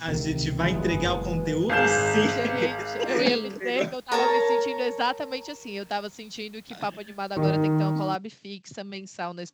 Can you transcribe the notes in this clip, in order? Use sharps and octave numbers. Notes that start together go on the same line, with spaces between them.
C#2 C3 D#3
C3 E3 F#3 G#3 E4
G1 F2 F#3 G#3 B3
F#1
B2
G#1 G#4 F5 G6 E7
A#4 C#5 A5 A#5
D#3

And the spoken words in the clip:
A gente vai entregar o conteúdo sim. Gente, eu ia dizer que eu tava me sentindo exatamente assim. Eu tava sentindo que Papo Animado agora tem que ter uma collab fixa mensal nesse